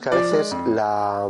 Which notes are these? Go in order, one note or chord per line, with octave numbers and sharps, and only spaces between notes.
F3 D5
G#3
F2